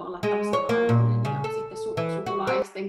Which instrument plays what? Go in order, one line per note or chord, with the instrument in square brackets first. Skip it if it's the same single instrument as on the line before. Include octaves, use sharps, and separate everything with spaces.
[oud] G#3
C#5
A#3
A#2
C#3
A4
E3
F#4
C4